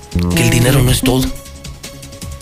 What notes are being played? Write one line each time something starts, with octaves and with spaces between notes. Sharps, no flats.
F2
E3
D3
G#1
C4